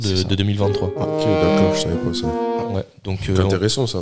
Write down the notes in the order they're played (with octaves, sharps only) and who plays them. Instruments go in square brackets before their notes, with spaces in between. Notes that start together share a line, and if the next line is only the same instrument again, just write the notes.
[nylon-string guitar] C#4 G4 G#4
[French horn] D#3
[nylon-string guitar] G3 C#5
B3 F4
[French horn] A#3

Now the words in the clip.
de, c'est ça. de 2023. Ok, d'accord, je savais pas ça. Ouais, donc C'est euh, on- intéressant, ça.